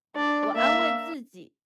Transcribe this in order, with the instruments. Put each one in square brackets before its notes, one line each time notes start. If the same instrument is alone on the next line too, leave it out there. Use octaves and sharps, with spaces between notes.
[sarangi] D4 [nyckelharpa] D5
[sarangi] A#3 [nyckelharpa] E5